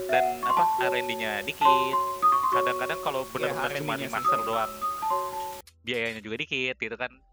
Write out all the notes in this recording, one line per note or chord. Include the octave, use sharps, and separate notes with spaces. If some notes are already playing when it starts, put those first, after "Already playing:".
Already playing: F#4 C#5
E5
F#5
C#6
C6
A5
F#4 C#5
A5
F#4 C#5 C6
C6
D#6
C#6
C6
F#4 C#5 C#6
F#4 C#5
E6
F#4 C#5 D#6
E6
D#6
A5
F#4 C#5 C6
A5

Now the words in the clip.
dan apa R&D-nya dikit. Kadang-kadang kalau benar-benar cuma R&D-nya sih. remaster Hmm. doang biayanya juga dikit gitu kan.